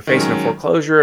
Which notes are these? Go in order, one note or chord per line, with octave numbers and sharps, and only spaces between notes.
D#3 F#3 G#3 C#4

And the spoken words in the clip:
facing a foreclosure,